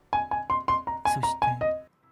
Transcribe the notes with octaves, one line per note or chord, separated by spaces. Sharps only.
G#5
G#5
C6
C6
A#5
G#5
A#5
G#5
D#5